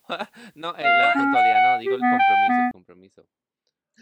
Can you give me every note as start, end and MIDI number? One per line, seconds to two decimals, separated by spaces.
0.83 1.11 77
1.15 1.34 61
1.35 1.53 78
1.55 1.75 78
1.85 1.94 67
1.99 2.15 59
2.19 2.46 79
2.49 2.68 59